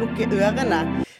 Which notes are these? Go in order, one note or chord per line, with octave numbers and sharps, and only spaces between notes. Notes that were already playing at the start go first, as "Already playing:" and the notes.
Already playing: E2 C3 G3 A#3 F4 A5
E2 C3 G3 C4 E4 A5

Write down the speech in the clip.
lukke ørene